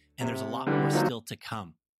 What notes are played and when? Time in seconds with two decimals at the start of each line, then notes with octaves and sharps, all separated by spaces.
0.21 C3
0.67 D3 E3 G3
0.93 F3 F#3 A#3 D4 D#4 F4